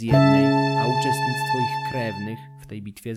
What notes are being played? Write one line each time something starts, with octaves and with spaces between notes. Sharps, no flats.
C#3 E5 A5